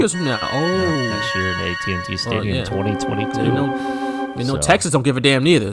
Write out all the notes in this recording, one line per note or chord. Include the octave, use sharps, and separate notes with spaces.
C#5 A#5 F#6 A#6
C4 C#4 G4 G5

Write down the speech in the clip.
years from now. Oh, no, next year in AT and T Stadium, yeah. twenty twenty two. You know, So- Texas don't give a damn neither.